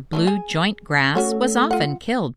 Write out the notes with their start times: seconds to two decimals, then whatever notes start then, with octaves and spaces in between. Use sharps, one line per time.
0.13 A3 C#4 D4
0.27 G#4 G#5
1.15 A3 C#4 F#4 A4 C#5
1.71 F4 F#5